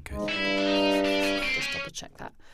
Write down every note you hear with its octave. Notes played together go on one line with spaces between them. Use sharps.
G#2 G#3
G2 G3 E4
D4
D#4
D4
C#4
C4
C#4